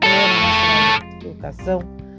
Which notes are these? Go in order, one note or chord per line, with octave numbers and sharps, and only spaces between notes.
A4 C#5